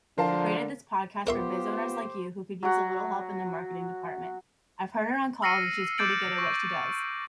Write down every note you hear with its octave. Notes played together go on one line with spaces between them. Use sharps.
D3 F3 A#4 C5 F5 A5
B3 F4 G4 A#4 C5 E5 C6
F#3 F#4
E6 F6 A#6 C7 C#7 D#7
D6 G6 A6 D7 F#7
C#6 A#6